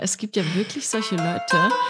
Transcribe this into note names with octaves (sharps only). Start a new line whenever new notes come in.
A3
F5
C5
B4